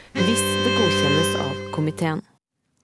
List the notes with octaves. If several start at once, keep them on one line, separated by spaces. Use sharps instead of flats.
G2 C5